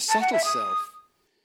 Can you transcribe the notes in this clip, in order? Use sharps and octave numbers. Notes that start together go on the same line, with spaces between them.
A5
F#5
E5
D#6